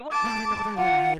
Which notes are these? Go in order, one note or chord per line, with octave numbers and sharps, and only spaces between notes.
A5 D6
F4 F#5